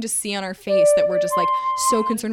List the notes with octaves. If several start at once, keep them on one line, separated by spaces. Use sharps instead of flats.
D5
D5
C6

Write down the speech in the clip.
just see on our face that we're just like so mm-hmm. concerned